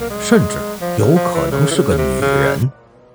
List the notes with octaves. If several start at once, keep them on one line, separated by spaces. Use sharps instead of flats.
A#3
G#3
F3
C#3
F3
E3
C#3
E3
C#3
C#3
C3
C#3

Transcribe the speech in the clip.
甚至有可能是个女人。